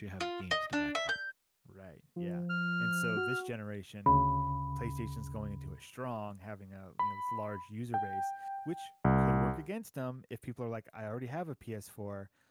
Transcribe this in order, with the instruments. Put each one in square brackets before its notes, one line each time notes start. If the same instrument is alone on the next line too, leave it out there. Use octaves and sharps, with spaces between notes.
[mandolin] F4
D#5
D4
E5
G6
[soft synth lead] F3
[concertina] F6
[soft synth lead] F#4
[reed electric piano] D2 C#3 [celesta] B5
[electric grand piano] B5
G5
C2